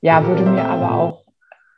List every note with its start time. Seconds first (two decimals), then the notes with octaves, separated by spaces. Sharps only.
0.11 A#2 A4
0.22 G4 A#4
0.34 C4 A#4 D5
0.46 C5 E5
0.57 A3 E5 G5
0.81 A#2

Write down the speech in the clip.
ja, würde mir aber auch